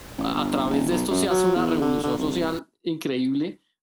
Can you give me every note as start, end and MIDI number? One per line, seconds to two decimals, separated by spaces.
0.18 0.31 33
0.35 0.68 31
0.70 0.85 27
0.90 1.05 35
1.10 1.24 42
1.30 1.54 54
1.56 1.81 40
1.81 1.99 50
2.04 2.15 50
2.18 2.49 36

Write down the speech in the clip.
a través de esto se hace una revolución social increíble,